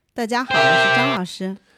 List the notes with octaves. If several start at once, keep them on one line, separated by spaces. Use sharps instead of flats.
G4 A#4 C5 E5 G5